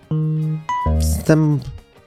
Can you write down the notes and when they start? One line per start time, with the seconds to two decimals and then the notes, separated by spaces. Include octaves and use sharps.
0.11 D#3
0.69 B5
0.86 D#2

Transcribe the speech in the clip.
suntem...